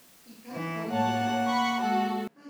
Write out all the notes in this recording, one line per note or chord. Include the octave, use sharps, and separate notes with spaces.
E3 E4
A2 A#3 C#5 F#5 A5
B5 C#6
G#3 F#4 A4